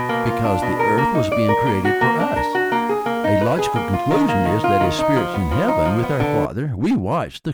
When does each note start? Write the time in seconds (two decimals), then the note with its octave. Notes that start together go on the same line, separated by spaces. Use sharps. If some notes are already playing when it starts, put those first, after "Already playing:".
Already playing: B2
0.09 A#3
0.27 F4
0.44 D4
0.62 B2
0.79 A#4
0.98 A#3
1.15 D#4
1.32 D5
1.49 A#4
1.66 A#3
1.85 F#4
2.01 A#3
2.20 D4
2.36 A#4
2.55 F#4
2.72 A#3
2.89 G#4
3.06 A#3
3.24 D#4
3.41 B4
3.59 G#4
3.76 A#3
3.94 F4
4.11 D#3
4.29 A#3
4.45 D#3
4.64 F4
4.80 D#3
4.99 D#4
5.16 F3
5.34 B3
5.51 F3
5.68 D#4
5.86 F3
6.03 B3
6.20 D3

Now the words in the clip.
because the earth was being created for us. A logical conclusion is that as spirits in heaven with our Father, we watched the